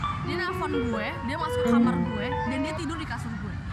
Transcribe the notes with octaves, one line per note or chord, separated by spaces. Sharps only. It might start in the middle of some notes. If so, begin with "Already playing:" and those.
D6
F4
F#4
A#4
C#5
A#5
B4
A#3
F3
B4
A5
D#4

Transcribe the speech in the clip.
dia nelfon gue dia masuk ke kamar gue dan dia tidur di kasur gue